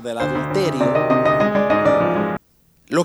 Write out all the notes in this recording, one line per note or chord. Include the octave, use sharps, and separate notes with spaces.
D2 C5
D2
D2
D2
C3 D5
D#3 D#5
C3 D#5
D2 D#5
G#3 D#5
G#3 D5
G#2 D#5
A1 D5
F3
G#3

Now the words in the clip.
del adulterio, lo